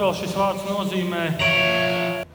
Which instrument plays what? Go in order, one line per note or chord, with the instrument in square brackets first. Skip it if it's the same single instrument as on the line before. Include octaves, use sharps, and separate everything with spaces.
[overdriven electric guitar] F3 A#5 [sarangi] C#5 [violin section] E5 [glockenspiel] D7 F7 F#7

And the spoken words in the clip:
vēl šis vārds nozīmē